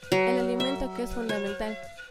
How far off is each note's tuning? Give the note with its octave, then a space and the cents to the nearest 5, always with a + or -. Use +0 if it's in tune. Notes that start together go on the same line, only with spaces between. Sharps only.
F#3 +25
E5 +0
C#5 -30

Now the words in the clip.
el alimento que es fundamental.